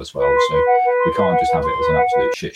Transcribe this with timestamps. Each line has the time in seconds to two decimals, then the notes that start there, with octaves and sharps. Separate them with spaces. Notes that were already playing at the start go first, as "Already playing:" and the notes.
0.18 B4
0.34 C6
0.51 B4
0.66 F#5
0.83 B4
0.99 C6
1.14 B4
1.30 F#5
1.46 B4
1.62 C6
1.78 B4
1.94 F#5
2.10 B4